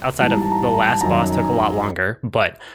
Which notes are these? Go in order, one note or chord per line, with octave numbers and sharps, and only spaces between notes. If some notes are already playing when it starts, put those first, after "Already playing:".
G#2 E3 G3 A5
A#5
A5
A#5
A5
A#5
A5
F#2 D#3 F#3 A#5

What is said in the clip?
Outside of the last boss took a lot longer, but